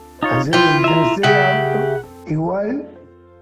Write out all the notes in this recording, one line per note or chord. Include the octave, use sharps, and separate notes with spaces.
D#4 F4 C#5
E3 F4 G5
E5 A#5
C#3 G4 E5 F#5